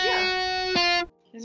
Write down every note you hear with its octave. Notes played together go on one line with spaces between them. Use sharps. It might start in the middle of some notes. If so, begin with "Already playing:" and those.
Already playing: F#4
F4